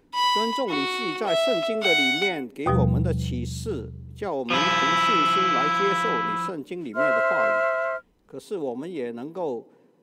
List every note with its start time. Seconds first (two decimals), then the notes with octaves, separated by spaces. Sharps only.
0.15 B5
0.69 F#4
1.27 E5
1.82 F#5
2.66 D#2 B2 F3 G3
4.50 F3 E4
6.95 C5 E5 C6 F6